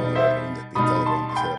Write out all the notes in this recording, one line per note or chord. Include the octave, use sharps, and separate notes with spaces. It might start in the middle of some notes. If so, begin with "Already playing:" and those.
Already playing: B2 G3 D#4
C5 E5
B2 G3 D#4 B5 D#6
B5
A5 C6
C6
G5 B5